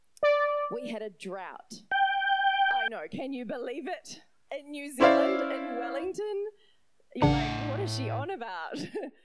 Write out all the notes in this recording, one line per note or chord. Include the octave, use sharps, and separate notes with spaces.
D5
G5
C#4 E4 C5 D5 E5 F5
A1 A2 C#3 D4 F#5